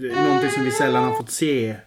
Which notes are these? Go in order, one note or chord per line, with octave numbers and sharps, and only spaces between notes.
F#4
G#4
A4